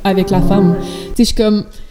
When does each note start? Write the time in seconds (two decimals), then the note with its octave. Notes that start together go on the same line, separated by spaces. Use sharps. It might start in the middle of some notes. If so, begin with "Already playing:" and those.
0.09 G4
0.20 G3
0.31 C#3
0.42 F3
0.53 G4